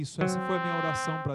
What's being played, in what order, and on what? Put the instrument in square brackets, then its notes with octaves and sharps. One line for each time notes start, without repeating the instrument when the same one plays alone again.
[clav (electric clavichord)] F#3 [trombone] C4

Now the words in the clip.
isso. Essa foi a minha oração para